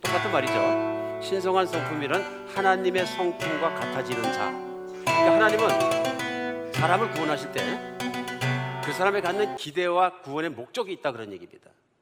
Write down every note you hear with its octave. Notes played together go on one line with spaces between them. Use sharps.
A2 F#3 A3 F#4
E4
B2 G3 C4
D4
B3
A3
D3 F#3 A3
B3
D4
C4
A2 E3 A3 E4
D4
E4
G4
F#4
E4
C4
B3
C3 F#3 A3
A3
B3
B3
B3
B3
C3 F#3 A3 B3
B3
C4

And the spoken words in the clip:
똑같은 말이죠. 신성한 성품이란 하나님의 성품과 같아지는 자. 그러니까 하나님은 사람을 구원하실 때 그 사람에 갖는 기대와 구원의 목적이 있다 그런 얘기입니다.